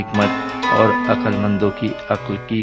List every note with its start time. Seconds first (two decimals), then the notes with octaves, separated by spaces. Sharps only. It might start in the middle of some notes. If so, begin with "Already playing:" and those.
Already playing: A2
0.14 B3
0.21 G#3 C4
0.49 A2
0.63 B3
0.76 A2
1.04 G#3
1.32 G#3
1.60 D4
1.87 G#3
2.15 B2